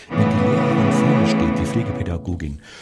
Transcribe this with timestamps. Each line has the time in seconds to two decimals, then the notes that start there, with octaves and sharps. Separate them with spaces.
0.11 A2 C#3 E3 B3